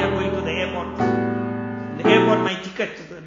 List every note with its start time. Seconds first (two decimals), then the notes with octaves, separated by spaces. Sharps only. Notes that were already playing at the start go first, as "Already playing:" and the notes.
Already playing: E1 E2 B2 G3 D4
0.99 A2 G3 B3 F#4
2.04 B2 F#3 A3 E4 G4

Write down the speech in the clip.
I'm going to the airport. In the airport, my ticket.